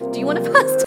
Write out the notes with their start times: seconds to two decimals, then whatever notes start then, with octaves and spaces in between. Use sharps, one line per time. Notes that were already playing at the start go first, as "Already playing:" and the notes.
Already playing: C3 G3 A#3 F4 A#4
0.51 D#3 C4 G4 C5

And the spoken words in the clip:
Do you want to mm. fast?